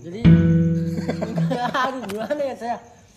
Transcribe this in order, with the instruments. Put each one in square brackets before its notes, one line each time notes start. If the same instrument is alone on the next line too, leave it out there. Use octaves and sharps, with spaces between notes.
[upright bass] F#2 E3